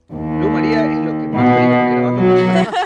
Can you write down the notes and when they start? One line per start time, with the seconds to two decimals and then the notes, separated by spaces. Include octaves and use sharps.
0.12 D#2
1.34 B2
2.16 F#3